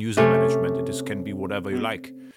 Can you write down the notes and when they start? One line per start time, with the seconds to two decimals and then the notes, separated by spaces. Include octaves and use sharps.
0.17 C3 A3 C#4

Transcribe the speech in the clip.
user management. This can be whatever you like.